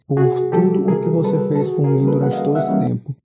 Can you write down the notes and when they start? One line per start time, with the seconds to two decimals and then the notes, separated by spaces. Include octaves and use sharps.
0.16 C3 F#4 G#4
0.52 D#3 G3 G4 A4
0.88 C3 G#4 A#4
1.24 D#3 G3 A4 B4
1.56 A4
1.60 C#3 F#4 G#4
1.84 G#4 A#4
1.96 E3 G3 A#3 C#4
2.08 A4 B4
2.23 F#5
2.31 C#3 D#5 F5
2.55 E5 F#5
2.67 E3 G3 A#3 C#4